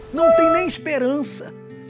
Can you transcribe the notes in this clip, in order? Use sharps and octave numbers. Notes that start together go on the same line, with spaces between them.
E5